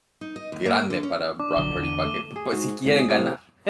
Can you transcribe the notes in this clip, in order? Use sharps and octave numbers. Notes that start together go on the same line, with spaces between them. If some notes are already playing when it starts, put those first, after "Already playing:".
D#4
D#5
D#2
A#3
D3
C#4
D4 D6
A#1 D3 F#3 G7
E2 D3
D#7
A3
G#4
G#2 F#4
G#1
G#4
A2 C3 A#3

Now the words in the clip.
grande para Brock Purdy para que, pues, si quieren ganar.